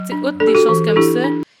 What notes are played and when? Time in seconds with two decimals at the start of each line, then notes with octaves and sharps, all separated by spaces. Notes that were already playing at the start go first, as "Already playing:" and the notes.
Already playing: F#3
0.12 D4
0.40 D4 A4
0.47 G4
0.55 F#4 A4
0.69 E3
0.89 A4
0.96 D4 E4 G4
1.24 D4